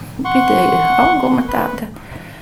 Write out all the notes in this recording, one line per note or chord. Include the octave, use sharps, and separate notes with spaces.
F#5 C6 C#6
B4